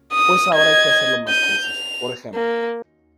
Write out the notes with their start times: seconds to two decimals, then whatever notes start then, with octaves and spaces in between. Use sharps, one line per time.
0.13 D#6
0.55 D#5 G#6
1.29 G6 D#7
1.65 F7
2.35 A#3